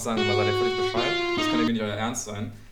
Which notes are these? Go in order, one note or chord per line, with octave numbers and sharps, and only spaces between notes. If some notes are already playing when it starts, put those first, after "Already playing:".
F#4
F4
D#4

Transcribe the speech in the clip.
sagen, sag mal, seid ihr völlig bescheuert? Das kann irgendwie nicht euer Ernst sein.